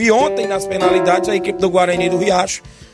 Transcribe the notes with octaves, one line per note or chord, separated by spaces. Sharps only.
G3
D5
F#3 E4 F4 A#5
F#3 A#3